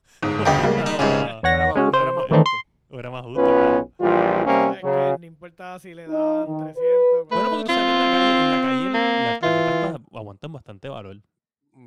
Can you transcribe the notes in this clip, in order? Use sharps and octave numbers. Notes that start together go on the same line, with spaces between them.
G1 G#2
D2 C#3 B3 D#5 G5
G3 G#3 A#3
D#4
C#2 G#2 C3 C#4 D#4
E2 C#5 F#5 A#6
G#3 C#4 F#4
C5
D#3 E3 A3 C4 D4 D#4
C6
B1 B3 C#4 F4 B4
A#1 E3 G3 F4
C3 G3 A#3 C4 C#4
C#3 F#3
D#4
D#3
B4
A3 B4
C4 F4
A#3
E3 F4